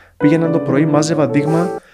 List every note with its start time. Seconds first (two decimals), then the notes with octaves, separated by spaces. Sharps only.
0.20 D2 B4
0.44 C#3 D5
0.69 E3
0.93 A1 D5
1.10 C#5
1.17 A2
1.29 A4
1.41 E3
1.47 G4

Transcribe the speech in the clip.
πήγαιναν το πρωί, μάζευαν δείγμα